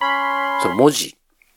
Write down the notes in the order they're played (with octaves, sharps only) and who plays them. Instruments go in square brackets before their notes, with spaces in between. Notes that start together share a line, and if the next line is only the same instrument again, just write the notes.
[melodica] C#4 C#5 [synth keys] B5 [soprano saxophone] C6